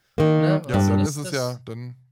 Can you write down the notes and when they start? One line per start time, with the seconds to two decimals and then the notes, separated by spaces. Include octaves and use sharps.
0.18 D#3 A#3
0.74 G2